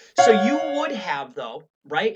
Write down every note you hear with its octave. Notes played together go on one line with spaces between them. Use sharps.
C#5 F5 F#5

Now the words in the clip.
So you would have, though, right?